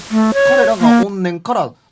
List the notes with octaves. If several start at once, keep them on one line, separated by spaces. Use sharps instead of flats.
A3
C#5
A#3